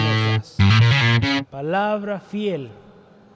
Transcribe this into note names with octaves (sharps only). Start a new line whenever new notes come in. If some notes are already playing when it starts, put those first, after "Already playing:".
Already playing: A2
G2
A2
A#2
C#3
A#2
C#3